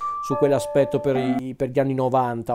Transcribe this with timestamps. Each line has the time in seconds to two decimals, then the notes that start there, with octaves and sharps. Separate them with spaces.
0.01 D6
0.31 D5 A5
1.15 B3 C4 E5 F5 G5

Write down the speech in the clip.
su quell'aspetto per, i, per gli anni 90.